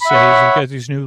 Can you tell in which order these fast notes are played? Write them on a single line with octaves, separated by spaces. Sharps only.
B5 E5 F#5 C#5